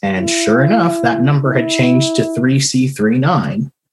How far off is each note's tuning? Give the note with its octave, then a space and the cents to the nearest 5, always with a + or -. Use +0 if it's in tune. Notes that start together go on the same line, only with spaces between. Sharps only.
E4 +35
E4 -20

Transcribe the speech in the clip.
And sure enough, that number had changed to 3C39.